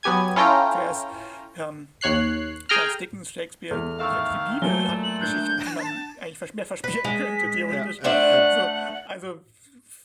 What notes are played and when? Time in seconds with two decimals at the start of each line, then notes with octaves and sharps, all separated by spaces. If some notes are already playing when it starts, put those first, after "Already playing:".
0.03 F#3 B3 G4 G#5 G#6
0.36 C#4 E4 F4 A4 G5 A#5
2.01 D#2 C#5 F#6 C7
2.69 G#4 G5 A#5 F6
3.71 E2 A4 F6
3.99 D#3 A3 E5 F5 C#6 E6
4.62 A#2 F#3 A3 G#5 G7
5.03 F#7
5.21 D4 F#6 G6
5.83 A5
6.84 B4 B6
7.04 G#3
8.04 A3 D4 C5 F#5